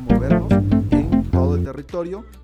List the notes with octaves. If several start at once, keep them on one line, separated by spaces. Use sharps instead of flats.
A1 G3 A#3
F3 A3
G2 G3 A#3
A3 C4
F1 A#3 D4
A3 C4
F2